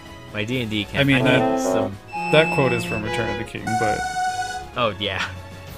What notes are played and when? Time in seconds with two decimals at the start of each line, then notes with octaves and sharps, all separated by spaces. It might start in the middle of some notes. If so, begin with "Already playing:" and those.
1.19 A2
1.40 C4
1.64 F#2
2.12 F3 G#5 E7
3.04 F4 B4 G#5
3.67 F#5